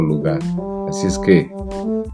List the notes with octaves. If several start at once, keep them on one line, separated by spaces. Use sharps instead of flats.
A3
E3
F3
G3
G3
G3
A3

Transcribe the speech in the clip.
lugar. Así es que